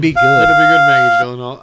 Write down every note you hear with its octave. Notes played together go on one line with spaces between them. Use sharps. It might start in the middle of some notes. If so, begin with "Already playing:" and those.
F5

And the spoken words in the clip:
be good. Better be good, Maggie Gyllenhaal.